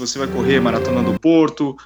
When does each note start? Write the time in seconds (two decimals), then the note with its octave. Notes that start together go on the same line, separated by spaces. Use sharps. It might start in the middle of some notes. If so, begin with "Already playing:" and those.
0.15 E2 D3 F#3 G4
0.61 F#2 F#3 C5